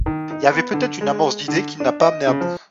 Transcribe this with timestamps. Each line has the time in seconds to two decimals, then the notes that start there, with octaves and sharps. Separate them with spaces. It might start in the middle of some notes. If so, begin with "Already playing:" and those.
0.06 D#3
0.31 D#4
0.51 B3
0.73 D3
1.01 G#3
1.48 D3
1.80 D4
2.00 D#5
2.27 C#3
2.41 F3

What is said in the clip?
Il y avait peut-être une amorce d'idée qu'il n'a pas amené à bout.